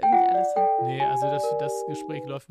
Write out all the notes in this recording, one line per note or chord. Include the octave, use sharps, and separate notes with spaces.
G5
F4 F#5
D5
A4 G5
F4
G4 G#5
D5
A#4
G4
D#4
B4